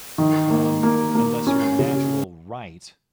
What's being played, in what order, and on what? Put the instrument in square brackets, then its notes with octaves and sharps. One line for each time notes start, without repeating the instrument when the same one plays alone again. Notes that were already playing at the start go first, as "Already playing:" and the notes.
[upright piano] D#3
A#3
A#3
A#3
C#4
C#3